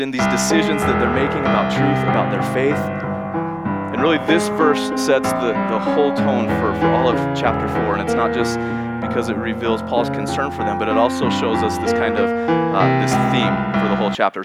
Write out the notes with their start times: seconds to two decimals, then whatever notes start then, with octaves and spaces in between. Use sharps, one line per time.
0.19 C2
0.50 G#3
0.81 E1
1.14 E1
1.45 C2
1.76 C3
2.08 G#1
2.39 G#1
2.71 G1
3.03 G1
3.34 E3
3.65 G2
3.98 A#1
4.28 G#3
4.60 C4
4.91 C4
5.24 A#1
5.55 G3
5.86 C#4
6.18 G#2
6.49 E2
6.81 E3
7.12 C#3
7.44 E1
7.75 E2
8.07 A#3
8.39 A#2
8.70 A#2
9.02 F1
9.33 F1
9.65 F1
9.96 C#3
10.28 F2
10.59 F2
10.90 C4
11.23 G2
11.53 F2
11.86 A#3
12.17 A#3
12.48 E3
12.80 C3
13.12 C#2
13.42 C2
13.74 C2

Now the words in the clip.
in these decisions that they're making about truth, about their faith. And really, this verse sets the, the whole tone for, for all of chapter 4. And it's not just because it reveals Paul's concern for them, but it also shows us this kind of uh, this theme for the whole chapter.